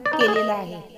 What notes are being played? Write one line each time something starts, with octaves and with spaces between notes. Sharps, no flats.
D5
D#4
D5
G#4
D#5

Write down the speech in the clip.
केलेलं आहे.